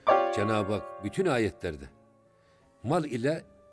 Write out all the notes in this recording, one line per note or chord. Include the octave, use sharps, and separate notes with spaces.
F4 G4 C#5 D5 C#6 D6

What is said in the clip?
Cenab-ı Hak bütün ayetlerde mal ile